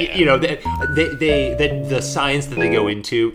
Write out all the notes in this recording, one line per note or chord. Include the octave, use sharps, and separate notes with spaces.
E3
E2 A#5
F#6
B1 D5 E5
C#3
E2 E3 G#6 D#7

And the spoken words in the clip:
yeah. you know, they, they, they, that the science that they go into